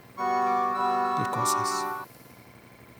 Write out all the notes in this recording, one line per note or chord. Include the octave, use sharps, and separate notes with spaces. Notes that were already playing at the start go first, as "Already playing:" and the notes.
G3 B3 F#4 C#6
D6
G3 B3 F#4 E6
E6
G3 D4 F#4 D6
D6
E6
D6